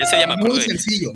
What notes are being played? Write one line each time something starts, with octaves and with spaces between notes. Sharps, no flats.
F5
E5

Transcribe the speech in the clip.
Ese día me acuerdo. Muy sencillo.